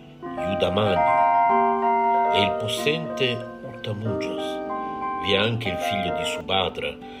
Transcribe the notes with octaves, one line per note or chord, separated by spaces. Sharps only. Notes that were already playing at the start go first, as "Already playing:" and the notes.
C4 F4
D#5 G5
D#5 G5
F5 A#5
G5 C6
F5 A#5
F5 A#5
A#3 G4 G5 C6
F5 A#5
F5 A#5
C5 F5
A#4 D#5
A#4 D#5
A#3 F4
D#5
C5
C5
C5
C4 D#4 G4 A#4 D#5
D#5 G5
G5 C6
G5 C6
C4 F4
D#5 G5
C5 F5
A#4 D#5
A#4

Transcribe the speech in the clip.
Yudamanyu e il possente Uttamujas. Vi è anche il figlio di Subhadra,